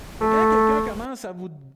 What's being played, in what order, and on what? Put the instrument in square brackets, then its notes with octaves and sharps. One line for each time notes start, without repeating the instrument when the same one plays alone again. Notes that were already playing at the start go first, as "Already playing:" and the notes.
[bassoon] A3